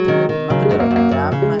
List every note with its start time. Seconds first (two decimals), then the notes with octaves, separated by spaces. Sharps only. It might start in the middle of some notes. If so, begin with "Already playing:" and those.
Already playing: F#3 G#3
0.08 D#3
0.29 D#3
0.50 C#3 F#3
0.65 G#3
0.71 F#2
0.80 A#3
0.91 F#2
0.96 A#3
1.11 F#2
1.32 C#3
1.42 G#3